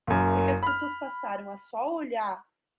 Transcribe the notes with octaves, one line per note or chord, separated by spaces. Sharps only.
F#1 F#2
B5 F6